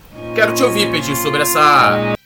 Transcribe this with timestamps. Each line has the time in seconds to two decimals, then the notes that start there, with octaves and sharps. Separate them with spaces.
0.16 A#2 F3 C#4 D#4
0.96 F4
1.77 A#2 G#3 C#4 D#4